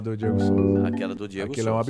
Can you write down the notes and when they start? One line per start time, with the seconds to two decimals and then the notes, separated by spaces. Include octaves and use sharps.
0.23 G2 A#3
0.40 A#3
0.58 F#4
0.76 A#3
0.93 C#4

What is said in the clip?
do Diego Souza. aquela do Diego Aquilo é um Souza.